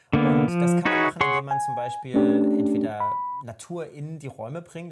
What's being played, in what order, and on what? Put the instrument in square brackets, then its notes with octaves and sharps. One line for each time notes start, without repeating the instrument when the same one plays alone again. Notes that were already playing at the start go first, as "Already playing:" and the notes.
[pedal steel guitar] D3 A#3 B3
F3
D#4 F#4 G#4 B4 C#5
G#4 C#5 F#5 C6
[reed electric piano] G#5
A3 C#4 D4 G4
B5